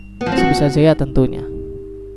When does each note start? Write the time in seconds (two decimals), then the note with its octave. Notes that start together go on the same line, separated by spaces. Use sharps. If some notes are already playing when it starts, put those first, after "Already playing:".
0.21 B3
0.26 F3
0.32 C4
0.38 F#4